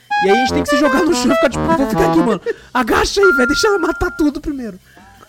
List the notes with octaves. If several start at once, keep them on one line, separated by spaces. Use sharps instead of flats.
G#5
G5
F2
D5
C5
B3
E5
D#2
E4
A3
E3
F3
F6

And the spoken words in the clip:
E aí a gente tem que se jogar no chão e ficar tipo, vou ficar aqui, mano. Agacha aí, velho, deixa ela matar tudo primeiro.